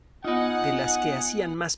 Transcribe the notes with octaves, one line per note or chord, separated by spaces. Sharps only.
B3 D#4 F4 D#5 F#5 G#5